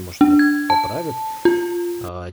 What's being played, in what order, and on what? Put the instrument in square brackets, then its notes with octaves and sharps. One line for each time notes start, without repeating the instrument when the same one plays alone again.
[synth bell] D4
G#6
A5
F4